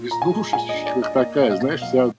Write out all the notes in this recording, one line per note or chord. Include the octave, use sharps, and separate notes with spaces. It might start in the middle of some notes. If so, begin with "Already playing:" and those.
Already playing: A#2
A#2 A#5
G#5
G#3
A#2 G#5
D#5
D4
D5
D4
D#5
A#3 D#5
B2 F5
D#5
B2
F#3 F5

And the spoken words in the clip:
веснушечках такая, знаешь, вся,